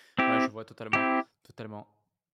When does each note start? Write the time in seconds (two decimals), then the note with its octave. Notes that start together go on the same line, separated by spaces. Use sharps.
0.19 C4 E4 G4
0.93 C4 E4 G4